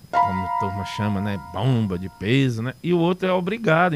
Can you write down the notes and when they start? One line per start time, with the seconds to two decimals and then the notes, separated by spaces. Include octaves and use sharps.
0.13 F5 A#5 B5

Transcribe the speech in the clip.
como a turma chama, né? Bomba de peso, né? E o outro é obrigado.